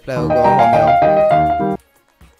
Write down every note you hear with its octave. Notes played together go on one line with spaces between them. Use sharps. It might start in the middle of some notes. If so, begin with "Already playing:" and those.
D#2
D#5 G5
D#3 G3 G5 A#5
F5 G#5
D#2 D#5 G5
F5
D#3 G3 D#5 G5
D#5
D#2 F5
F5
D#3 G3